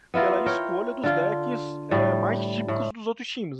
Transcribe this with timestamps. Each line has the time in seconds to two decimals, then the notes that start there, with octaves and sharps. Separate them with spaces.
0.14 B3 E4 F4 A#4
0.46 A#4 C#5 G5
1.04 D3 F4
1.91 A2 G3
2.68 A2